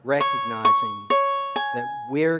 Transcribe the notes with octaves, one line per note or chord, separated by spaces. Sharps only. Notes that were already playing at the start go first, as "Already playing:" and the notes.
C#5
C#6
C#5
G#5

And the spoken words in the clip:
recognizing that we're